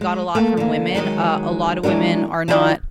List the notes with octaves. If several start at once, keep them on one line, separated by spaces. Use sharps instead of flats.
G#3
A3 A#3
D3 A#3
D#3 F#3 G#3 D#5
E3 F#3 G#3 D4 A#4
F3 E4 F#4 A4 D5 F5